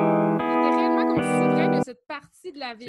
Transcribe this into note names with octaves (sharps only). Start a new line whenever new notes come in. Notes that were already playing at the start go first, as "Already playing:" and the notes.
Already playing: E3 G#3 D#4 G4
B3 E4 G#4
D#3 G3 B3 G4